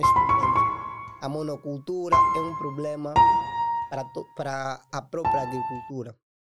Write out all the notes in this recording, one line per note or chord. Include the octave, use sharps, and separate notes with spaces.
C6
B5
C#6
C6
C#6
C6
A#5
A5